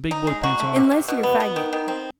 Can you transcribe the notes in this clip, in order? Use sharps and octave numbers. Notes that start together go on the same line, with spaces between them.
D#4
G#3
F#4
A3
C3
C3
B2
B3
B3
D#3
D#3
C4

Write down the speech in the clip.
big boy pants on. unless you're a faggot